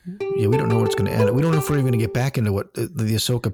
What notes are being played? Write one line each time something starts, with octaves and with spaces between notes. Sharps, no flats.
G4
A4
G4
A4
B4
G4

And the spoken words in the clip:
yeah, we don't know where it's going to end. We don't know if we're even going to get back into what the, the Ahsoka